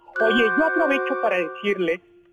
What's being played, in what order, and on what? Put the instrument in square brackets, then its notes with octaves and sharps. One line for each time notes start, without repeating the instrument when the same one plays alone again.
[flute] F#4 [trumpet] C5 [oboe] D6 [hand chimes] F#6 G6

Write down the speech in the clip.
Oye, yo aprovecho para decirle